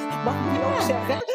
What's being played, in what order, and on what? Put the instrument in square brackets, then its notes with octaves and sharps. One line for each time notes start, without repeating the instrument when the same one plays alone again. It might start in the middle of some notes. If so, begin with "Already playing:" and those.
Already playing: [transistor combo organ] A3 [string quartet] D4
[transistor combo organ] D3
G2
[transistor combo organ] F#3 [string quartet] E4
[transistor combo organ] G2
G2
A3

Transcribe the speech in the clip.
Mag ik die Ja. ook zeggen?